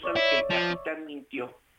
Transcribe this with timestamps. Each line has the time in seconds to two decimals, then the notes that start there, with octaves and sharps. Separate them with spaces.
0.03 C#5 D5 E5
0.16 E4
0.51 F3